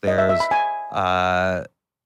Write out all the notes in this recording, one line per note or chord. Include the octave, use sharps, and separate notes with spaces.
D#5
E5
E5
B5
G#5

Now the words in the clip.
There's uh,